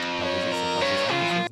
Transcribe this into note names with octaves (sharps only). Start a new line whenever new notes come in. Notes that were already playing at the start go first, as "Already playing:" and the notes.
Already playing: F2
C#5
A#4
G2 C#5
C#3 F4
E3
F3